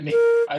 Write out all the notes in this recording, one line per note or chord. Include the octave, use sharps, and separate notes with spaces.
A#4